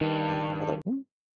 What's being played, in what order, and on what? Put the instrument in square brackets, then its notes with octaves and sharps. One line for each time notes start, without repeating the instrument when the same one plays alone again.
[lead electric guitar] G2 [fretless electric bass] D#3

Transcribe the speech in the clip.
เออแล้วก็จะอืม